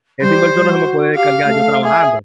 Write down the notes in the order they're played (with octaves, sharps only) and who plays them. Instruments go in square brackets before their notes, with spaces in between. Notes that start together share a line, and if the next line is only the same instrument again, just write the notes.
[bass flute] G3 [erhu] C5
[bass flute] F#4
[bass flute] G4 [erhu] F5
[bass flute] A3
[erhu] G#4 [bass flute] E5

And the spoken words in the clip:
ese inversor no se me puede descargar yo trabajando.